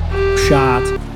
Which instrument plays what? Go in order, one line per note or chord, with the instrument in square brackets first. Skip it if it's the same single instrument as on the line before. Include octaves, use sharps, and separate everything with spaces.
[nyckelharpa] G4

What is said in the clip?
shot.